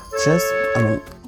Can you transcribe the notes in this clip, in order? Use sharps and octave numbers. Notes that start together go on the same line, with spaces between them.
A4 C#5